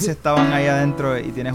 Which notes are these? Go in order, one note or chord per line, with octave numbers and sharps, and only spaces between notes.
E3 B3 C#4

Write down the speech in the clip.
sí, sí. estaban ahí adentro y tienes